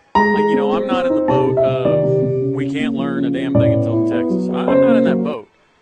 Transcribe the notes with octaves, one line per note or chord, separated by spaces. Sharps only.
G#3 A#5
G#3
C4
C4
C4
D#4
C3 A5
C3
E5
C3
D#3 D5
C3
C3
C#3
C#3
A#3
F3
C#3
C#3
A2 D5
B3
E4
B3
F#3
B3
C#3 C5
A#3
F#3